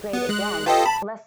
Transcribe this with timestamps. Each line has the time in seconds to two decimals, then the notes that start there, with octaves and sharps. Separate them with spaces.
0.13 B3
0.29 G#3 F#6
0.66 F4 G4 A4 B4 C#5 D#5
0.86 A5 B5